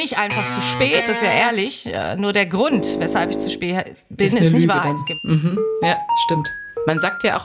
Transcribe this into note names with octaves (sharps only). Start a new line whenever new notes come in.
B2
A#3
G#1
B5
F7
A4
G#5
A#5
G#6
A#4
F6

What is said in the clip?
ich einfach zu spät, das ist ja ehrlich. Äh, nur der Grund, weshalb ich zu spät bin, ist, eine nicht wahrheitsgemäß. Mhm. Ja, stimmt. Man sagt ja auch,